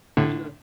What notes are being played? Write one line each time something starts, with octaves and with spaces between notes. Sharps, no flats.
A2 D3